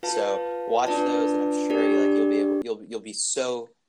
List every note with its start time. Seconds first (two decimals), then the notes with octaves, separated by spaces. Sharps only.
0.03 F4 B4 F5 A5
0.87 D4 F4 B4 D5 A5
1.70 D4 G4 D5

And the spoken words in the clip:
So watch those, and I'm sure you like you'll be able you'll you'll be so